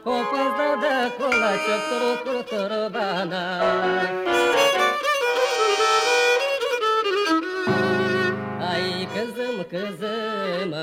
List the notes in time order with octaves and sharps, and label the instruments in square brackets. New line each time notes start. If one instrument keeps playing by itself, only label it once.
[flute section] G#4 C#5 C6
[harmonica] D#4 [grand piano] F6 D7
[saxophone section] B2 E5
A#2 C#4 E4 F#4
F#3
B3 C#4 D4 F4
D3 E3 A#3 C4 A#4 C#5
G#3 A#3 C4 F#4
[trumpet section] F#4 A#4 D#5 G5
[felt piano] G#2 C3 F#3 G#3